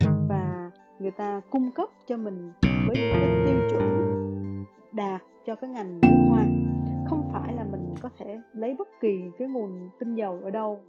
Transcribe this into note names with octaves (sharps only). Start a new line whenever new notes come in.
G2 D3 D#3 G#3
B1 C#3
A2 A#4
D#2 C3 F3
G2
F2 D3 A#3 F4 G5 E7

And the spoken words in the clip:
và người ta cung cấp cho mình với những cái tiêu chuẩn đạt cho cái ngành nước hoa. Không phải là mình có thể lấy bất kỳ cái nguồn tinh dầu ở đâu